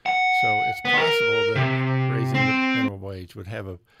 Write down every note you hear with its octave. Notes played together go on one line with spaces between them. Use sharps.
F#5
B3
A#4
C3
C4